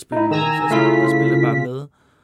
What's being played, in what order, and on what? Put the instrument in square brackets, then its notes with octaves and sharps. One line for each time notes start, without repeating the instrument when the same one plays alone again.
[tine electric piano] D#4 E4
[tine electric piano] D#3 [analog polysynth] G#5 A#5 E6
[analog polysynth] C#3 F4 B6 [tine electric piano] A3 E4